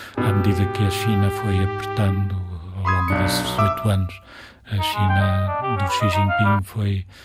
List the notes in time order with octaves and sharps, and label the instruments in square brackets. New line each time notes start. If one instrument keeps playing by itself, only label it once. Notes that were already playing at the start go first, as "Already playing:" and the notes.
[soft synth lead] G#2 [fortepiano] B2 [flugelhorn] G4
[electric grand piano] B5 C6 D#6 G#6
B1 D4 C#7
B1
E5 D6 E6
[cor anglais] D#4
G#3
G5
D#5
D4
G4
C#4
B4
D#5
D#4
F5
G3